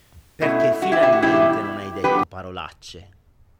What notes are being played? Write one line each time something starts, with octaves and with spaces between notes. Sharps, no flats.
B2 A3 C#4 E4
F#4
E4 G4
E4 G4
F#4
E2 B2 G3 E4 G4
F#3 B3 D4 G4 B4